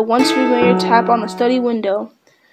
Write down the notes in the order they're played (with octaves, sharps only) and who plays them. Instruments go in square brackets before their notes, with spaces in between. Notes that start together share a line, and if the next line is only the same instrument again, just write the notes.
[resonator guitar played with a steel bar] D#4 E4 A4
[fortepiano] F#3